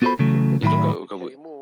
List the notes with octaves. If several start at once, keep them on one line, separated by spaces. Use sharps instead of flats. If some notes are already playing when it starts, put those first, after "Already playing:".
B3 F4 F#4 A4 C5 B5
C#3 E3 F#3 A3
A2 D#3 F#3 E5 B5